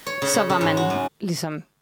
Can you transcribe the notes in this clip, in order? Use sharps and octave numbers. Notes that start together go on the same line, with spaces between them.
C#5
C#3
C#3
C#3
G#2
F#4
F#2